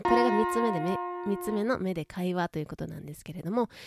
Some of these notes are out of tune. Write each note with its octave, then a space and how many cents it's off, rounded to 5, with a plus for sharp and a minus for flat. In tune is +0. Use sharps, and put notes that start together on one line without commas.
F4 +25 A#5 +0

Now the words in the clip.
これが三つ目で目、三つ目の目で会話ということなんですけれども、